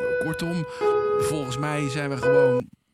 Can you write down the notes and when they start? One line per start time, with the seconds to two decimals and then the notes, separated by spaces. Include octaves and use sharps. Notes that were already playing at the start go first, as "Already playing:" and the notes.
Already playing: B4
0.81 G#4
2.23 B4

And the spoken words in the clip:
Kortom, volgens mij zijn we gewoon